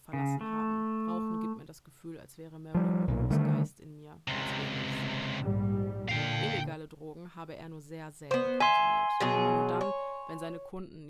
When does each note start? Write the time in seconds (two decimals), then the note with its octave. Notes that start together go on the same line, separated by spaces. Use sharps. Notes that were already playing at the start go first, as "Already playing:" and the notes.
0.13 C#3
0.41 A3
2.75 F3 G3
3.07 B1 A#2
3.30 D3 D#3 G3 A3
4.28 C#2 C3
5.42 A#1 G#2 G3
6.08 A#2 D3 F5 G5
8.31 B3 C5
8.60 E5 G#5 C6
9.20 B2 F#3 G#4
9.81 C#5